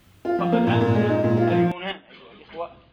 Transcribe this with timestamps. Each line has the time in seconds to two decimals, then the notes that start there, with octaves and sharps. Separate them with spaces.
0.25 F4
0.39 F3
0.52 A#3
0.67 A#2
0.81 A#2
0.95 G#3
1.09 D#4
1.24 A#2
1.37 F4
1.52 F3